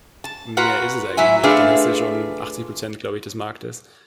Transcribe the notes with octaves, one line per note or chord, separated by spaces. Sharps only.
A5
F4 F#4 B4 F#5 A#5
F#3 E4 E5 G#5
A3 D4 F4 G#4 B4 E5